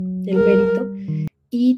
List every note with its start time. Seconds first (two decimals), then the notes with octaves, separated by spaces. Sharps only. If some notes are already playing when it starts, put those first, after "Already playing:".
Already playing: F#3
0.33 G3 A#4
1.08 D#3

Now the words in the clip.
el mérito. Y